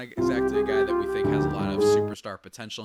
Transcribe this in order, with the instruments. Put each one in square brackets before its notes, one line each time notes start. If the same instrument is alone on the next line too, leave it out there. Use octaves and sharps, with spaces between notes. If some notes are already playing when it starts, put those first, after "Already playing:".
[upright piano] C2 C3 [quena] F4
[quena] G4
G#4
G#4
G4
F4
G4
[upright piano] D2 D3
D#2 D#3
G2 G3
[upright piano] G#2 G#3 [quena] G#4